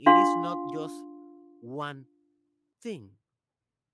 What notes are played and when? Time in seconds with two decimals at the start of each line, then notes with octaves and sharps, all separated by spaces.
0.06 D4 F4 G#4 F5 C6